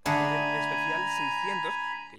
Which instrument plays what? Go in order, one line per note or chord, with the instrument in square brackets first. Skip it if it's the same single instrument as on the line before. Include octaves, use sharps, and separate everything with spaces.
[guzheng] D3 A3 G#4 [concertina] G#5 A#5 B5